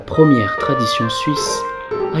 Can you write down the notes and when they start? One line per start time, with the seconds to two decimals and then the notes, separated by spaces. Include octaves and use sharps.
0.14 D#5
0.58 A#4 D5
1.02 C5
1.37 A4
1.46 A#4 C5
1.91 A4
2.00 G4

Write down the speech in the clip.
première tradition suisse à